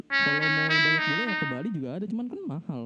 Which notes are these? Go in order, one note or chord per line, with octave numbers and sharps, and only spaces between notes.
C#4
C#4
E4
D#4
D#4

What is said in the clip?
Kalau mau banyak bule ya ke Bali juga ada, cuman kan mahal.